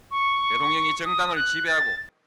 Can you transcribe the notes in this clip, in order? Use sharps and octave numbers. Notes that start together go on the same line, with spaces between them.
C#6
D#6
F#6
A6